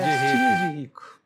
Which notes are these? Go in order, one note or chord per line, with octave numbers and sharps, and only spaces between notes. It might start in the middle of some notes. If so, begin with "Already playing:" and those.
G5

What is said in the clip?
de restinhos rico. de rico.